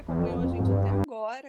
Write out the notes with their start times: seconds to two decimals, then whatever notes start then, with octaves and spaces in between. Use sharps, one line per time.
0.08 E2
0.19 F2
0.44 F2
0.59 G#2
0.67 G2